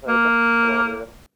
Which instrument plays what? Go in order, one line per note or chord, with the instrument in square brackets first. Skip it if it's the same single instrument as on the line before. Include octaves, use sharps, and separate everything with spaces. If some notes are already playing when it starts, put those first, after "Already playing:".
[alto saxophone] A#3